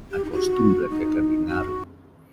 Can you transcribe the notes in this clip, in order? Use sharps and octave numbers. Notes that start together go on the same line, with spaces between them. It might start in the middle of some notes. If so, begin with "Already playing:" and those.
G4
D#4
F#4
D#4
F#4